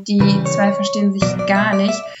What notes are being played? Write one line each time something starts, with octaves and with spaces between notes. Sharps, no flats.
C#3 E3 G3 B4
C#5
B2 F#3 D5
D5
E5
D5
E5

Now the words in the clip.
Die zwei verstehen sich gar nicht.